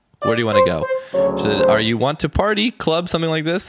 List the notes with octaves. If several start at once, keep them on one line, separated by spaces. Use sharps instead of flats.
D5
C5
C5
D2 C#3 F#3 C#5
C5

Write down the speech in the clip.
Where do you want to go? She said, Are you want to party, club, something like this?